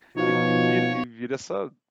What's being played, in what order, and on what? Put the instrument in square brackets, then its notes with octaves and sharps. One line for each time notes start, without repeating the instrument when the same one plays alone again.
[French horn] B2 [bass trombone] F3 [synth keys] D#4 F#4 F5 [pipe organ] C#5